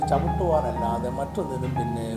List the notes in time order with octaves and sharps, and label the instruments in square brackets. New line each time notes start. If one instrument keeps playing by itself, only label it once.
[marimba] D2 C3 D#3 F#3 [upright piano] G5
[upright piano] G#5
A5
[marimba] G2 E3 G#3 [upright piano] A#5
[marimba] F#2 C#3 E3
[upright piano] G#5